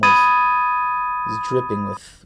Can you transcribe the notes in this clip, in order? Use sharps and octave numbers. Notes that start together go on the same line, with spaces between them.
B5 D#6 G#6 A6 D#7